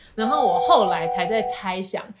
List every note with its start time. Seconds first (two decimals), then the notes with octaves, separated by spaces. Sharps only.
0.18 B4 F#5 G5